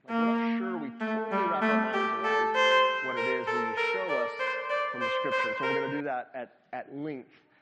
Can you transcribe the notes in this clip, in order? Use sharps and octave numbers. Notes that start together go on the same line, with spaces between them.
A#3
A3
G3
A3
G4
A4
C5
A#4
A4
A#4
D5
C5
D5
C5
C5
A#4